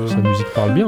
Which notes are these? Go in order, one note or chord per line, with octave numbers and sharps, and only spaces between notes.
G3
C5
A#4
D5
C4